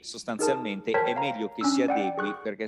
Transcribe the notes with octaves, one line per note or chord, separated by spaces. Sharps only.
D#4 G#4 A#4 A5
A#4 C5 C#5 G5 A5 B6
F5 A#5
C#4 D4 E6
D5 F#5 G5
G#4 C#6 F#6